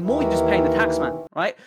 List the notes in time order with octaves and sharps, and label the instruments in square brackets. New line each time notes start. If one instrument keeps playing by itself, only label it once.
[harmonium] D#2 D#3 E3 E4